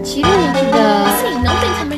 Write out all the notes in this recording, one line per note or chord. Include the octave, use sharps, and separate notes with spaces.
G#3
A#3
C4
C#4
G#3
A#3
G#3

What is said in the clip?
tira a gente da. Sim, não tem como a